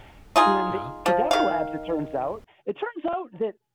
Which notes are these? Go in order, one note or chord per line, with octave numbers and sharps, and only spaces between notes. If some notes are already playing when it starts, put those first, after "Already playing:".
D#4 F4 G#4
F3
D#3 F5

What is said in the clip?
And Yeah. cadaver labs, it turns out, it turns out that